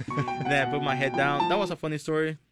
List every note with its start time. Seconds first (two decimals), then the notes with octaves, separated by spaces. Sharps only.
0.10 B2 C#6
0.28 G5
0.37 B2
0.45 F#5
0.62 B2 F#5
0.88 B2 G5
1.14 F3 G5
1.40 F3 A5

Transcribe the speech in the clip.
and then I put my head down. That was a funny story.